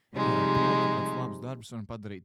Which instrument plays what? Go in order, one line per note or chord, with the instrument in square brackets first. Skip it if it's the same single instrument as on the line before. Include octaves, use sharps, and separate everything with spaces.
[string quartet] C3 F3 G3 G#3 D#4